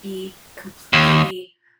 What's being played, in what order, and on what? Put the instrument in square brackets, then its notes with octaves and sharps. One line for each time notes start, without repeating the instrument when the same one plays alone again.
[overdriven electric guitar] D#2